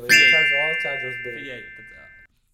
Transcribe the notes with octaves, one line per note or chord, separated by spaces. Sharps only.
G6 A6 C7 D7 E7 F7